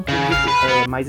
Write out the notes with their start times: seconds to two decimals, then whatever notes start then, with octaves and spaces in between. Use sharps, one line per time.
0.08 C#3
0.32 F5
0.48 B4
0.68 B3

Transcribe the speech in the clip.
público é, mais